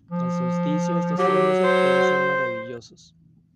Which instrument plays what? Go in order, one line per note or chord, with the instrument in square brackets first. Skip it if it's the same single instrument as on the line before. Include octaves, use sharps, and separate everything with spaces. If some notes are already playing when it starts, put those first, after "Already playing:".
[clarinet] F3
[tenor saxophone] F#3 [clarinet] G4
[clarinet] C5